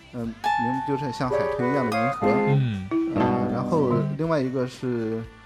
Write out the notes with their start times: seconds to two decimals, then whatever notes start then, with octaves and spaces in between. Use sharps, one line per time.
0.44 G#5 A5
1.30 G4 G#4 C#5 D5 B5
1.60 F#4 B4
1.92 C5 C#5 F5 D#6
2.22 G#3 C4 F4 G#4 F5 A5
2.91 E4
3.16 G2 B2 D#4 F#4 A5
3.91 D3 G3